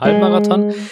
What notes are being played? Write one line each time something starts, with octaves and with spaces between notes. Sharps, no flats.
G#3